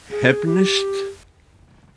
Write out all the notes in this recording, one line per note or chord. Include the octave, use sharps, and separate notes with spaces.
G#4
G4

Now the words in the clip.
hefnist,